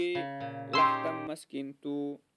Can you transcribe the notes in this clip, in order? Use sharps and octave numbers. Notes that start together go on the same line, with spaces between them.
C#3
A#2
C#4 D#4 G4 C6 E6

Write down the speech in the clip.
laxtan maskintu